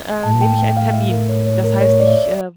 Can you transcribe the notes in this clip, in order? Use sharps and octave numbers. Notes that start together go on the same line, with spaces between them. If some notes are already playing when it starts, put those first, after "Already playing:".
A2 A5
A#2
A2 G5
G5
F5
E5
A#4
C#5
C#5
A#4
C#5
D5
E5